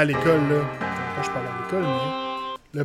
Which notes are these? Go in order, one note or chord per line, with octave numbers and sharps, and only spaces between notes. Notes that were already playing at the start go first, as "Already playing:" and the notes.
B1 C3 G#4 D5 G#5 A#6
F#2 D#5 G5 G#5
G4
C4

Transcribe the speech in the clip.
à l'école, là, fait longtemps que je suis pas allé à l'école, mais le